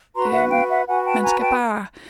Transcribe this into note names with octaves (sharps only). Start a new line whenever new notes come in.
F#4 B4 A#5 C6
E5 F#5
F5 G5
E5 F#5
F#4 B4 F#5 G#5
G5 A5
G#5 A#5
G5 A5